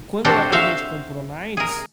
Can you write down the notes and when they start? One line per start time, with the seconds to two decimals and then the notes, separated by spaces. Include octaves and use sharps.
0.25 C4 D4 F#4 G4 A4 C5
0.52 F#4 C5 E5 F5
1.57 G#4 A#4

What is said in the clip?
quando a gente comprou Knights,